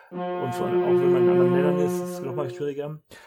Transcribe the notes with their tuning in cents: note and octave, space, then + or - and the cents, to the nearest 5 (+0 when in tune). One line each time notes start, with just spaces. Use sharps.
F3 +40